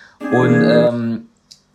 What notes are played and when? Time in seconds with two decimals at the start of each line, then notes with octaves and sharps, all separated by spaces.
0.21 C4 D4 G#4
0.39 E3 A#3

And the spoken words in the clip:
Und ähm,